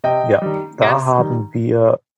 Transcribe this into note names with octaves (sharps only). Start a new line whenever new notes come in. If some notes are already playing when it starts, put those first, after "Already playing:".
C3 D#5 G5
D#3 G3
C3
D#3 G3